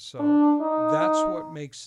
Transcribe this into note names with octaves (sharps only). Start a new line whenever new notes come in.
D4
D#4